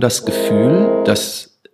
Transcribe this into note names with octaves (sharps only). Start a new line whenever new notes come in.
F2 G#3 C4 E4 A#4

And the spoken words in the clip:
das Gefühl, dass